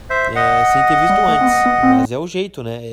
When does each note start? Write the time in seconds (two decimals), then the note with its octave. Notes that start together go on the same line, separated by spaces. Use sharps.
0.10 C5 E5
0.35 D#5 F#5
1.09 G3
1.28 A3
1.41 C4
1.46 B3
1.66 B3
1.83 C4